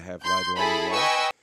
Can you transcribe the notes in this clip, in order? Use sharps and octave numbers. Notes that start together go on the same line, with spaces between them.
C6 G6
E4 G#4 A4 B5
B4 D#5 G5 G#5 C#6 E6